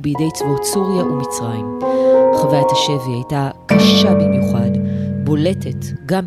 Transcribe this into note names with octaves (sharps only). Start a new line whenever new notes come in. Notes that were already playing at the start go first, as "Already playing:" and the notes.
B5
G#4
C#6
B3
C4
A#4
D#4
C#6
C#2 G2 A3 D5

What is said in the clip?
בידי צבאות סוריה ומצרים. חוויית השבי הייתה קשה במיוחד, בולטת גם